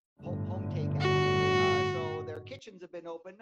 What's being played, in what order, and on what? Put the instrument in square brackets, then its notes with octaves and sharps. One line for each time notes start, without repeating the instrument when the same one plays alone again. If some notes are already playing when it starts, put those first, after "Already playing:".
[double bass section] G1 A2 D3
[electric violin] F#4